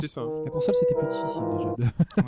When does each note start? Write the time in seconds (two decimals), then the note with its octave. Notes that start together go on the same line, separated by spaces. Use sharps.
0.18 D#3
0.53 B4
0.95 G3 E4 A#4
1.34 G#2 D#3 E3 E4 F4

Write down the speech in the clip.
La hein. La console, c'était plus difficile déjà. De...